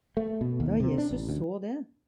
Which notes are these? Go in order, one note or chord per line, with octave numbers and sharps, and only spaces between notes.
A3
B2
D#2
C3
D4
A1
D2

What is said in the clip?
Da Jesus så det,